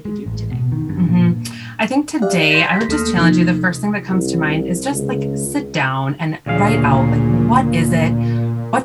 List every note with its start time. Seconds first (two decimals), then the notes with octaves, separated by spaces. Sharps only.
0.05 G#3
0.26 A1
0.51 B2
0.72 D#3
0.89 G2
1.08 A#2
2.22 G4 D5 E5 F5 F#6
2.50 C6 G6 A#6 B6
2.88 D#2 A3 A#3 A4 D#6 F6
3.16 C3 F3 D#4
4.08 C2
4.91 C#2
6.46 D2 A#2 C#3 F5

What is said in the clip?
could do today? Mm-hmm. I think today I would just challenge you. The first thing that comes to mind is just like sit down and write out like, what is it? What